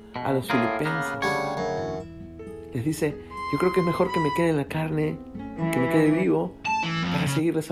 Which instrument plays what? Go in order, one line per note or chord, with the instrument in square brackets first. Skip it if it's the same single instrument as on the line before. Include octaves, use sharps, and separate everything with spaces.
[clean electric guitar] B2
[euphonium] A2 [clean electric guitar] A#3 F4 G#4
[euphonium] C#3 [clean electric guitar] A#3 B3
[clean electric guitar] D2 C#5 [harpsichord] D3 G3
[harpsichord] F#2
[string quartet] C6
B5
[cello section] E3
[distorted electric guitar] A5
E3
F2
C#3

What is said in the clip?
a los filipenses. Les dice, yo creo que es mejor que me quede en la carne, que me quede vivo, para seguirles